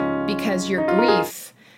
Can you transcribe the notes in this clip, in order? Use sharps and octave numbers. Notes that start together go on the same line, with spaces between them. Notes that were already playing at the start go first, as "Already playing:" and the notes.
Already playing: C#2 C#3 F3 C#4 D#4 F4
D#4
F4
A#4
G#4